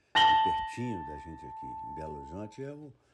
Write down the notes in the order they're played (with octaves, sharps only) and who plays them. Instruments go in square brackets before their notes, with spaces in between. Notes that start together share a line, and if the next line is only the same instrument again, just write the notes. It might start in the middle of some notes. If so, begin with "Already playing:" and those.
[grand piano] A5 A#6 F#7 G7